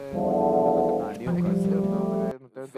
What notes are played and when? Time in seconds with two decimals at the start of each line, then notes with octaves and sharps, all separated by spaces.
0.13 E2 D3 F3 G3
1.27 F3
1.46 G3
1.65 G3
1.84 A3